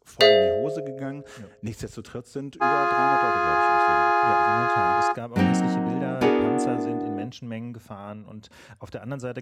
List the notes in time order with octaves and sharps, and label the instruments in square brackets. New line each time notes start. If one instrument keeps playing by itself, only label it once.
[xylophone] G#4 C5 D5 E5 F5
[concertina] F4 G#4 G#5
[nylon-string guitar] F#3 G3 A#3 C4 D#4
B3 D4 E4 F#4 G#4 A#4